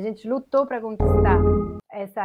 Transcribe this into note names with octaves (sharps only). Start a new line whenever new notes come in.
G1 F2 G#3 G#4